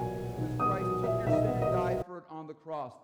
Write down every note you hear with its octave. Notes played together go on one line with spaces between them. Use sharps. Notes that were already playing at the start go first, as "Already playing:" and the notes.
Already playing: B1 A#2 F#3 B3 G#5
A#2
B1
B3 D#6
F#3
A#2 E5
B1 E5
D#5
B3
D#5
F#3